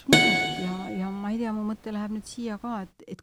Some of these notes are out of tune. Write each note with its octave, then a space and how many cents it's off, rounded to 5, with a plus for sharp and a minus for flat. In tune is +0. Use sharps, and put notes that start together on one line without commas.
F#5 +0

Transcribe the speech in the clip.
just nimelt ja, ja ma ei tea, mu mõte läheb nüüd siia ka, et, et